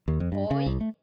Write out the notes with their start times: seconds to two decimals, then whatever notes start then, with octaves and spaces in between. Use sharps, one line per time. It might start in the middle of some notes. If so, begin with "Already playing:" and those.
0.08 D#2
0.20 F2
0.32 G2
0.51 C#3
0.66 C2
0.81 A3